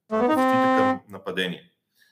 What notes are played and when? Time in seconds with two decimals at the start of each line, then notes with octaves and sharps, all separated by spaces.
0.12 A3
0.20 B3
0.28 D#4
0.36 C4